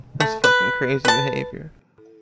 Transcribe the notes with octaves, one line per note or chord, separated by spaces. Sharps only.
A3
B4
B4 A5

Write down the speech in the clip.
That's fucking crazy behavior.